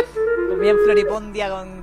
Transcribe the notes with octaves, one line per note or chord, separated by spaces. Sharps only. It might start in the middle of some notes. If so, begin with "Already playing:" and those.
A4
A#4
F4
F#4
G#4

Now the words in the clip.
Bien floripondia con